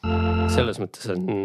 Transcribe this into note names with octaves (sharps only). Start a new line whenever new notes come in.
F2 A3 F5 E6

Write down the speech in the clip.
selles mõttes on